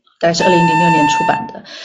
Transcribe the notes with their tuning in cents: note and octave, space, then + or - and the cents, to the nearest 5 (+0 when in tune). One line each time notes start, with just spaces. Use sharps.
A5 +30